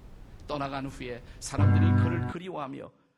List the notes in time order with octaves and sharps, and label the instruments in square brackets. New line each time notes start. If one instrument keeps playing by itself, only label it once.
[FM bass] G2 [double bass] B2